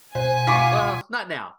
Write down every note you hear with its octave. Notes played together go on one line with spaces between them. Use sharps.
B2 C5 F#5 G#5
F4 C#6 D6 B6